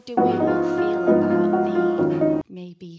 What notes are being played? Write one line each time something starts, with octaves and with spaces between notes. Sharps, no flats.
G#2 F3 G#3 B3 F#4
D#4
F4
F4
G#2 F3 G#3 B3 D#4
F4
F#4
F4
F2 D#3 F#3 C#4
D#4